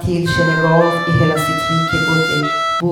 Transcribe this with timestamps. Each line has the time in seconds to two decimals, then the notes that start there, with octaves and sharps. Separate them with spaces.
0.27 C5
0.81 D5
1.35 E5
1.89 F5
2.43 E5